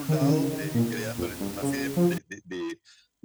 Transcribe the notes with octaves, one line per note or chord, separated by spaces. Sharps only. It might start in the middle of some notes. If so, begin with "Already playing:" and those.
D#3
C#3
D#3
D#3
A#2
F2
G2
C#3
F3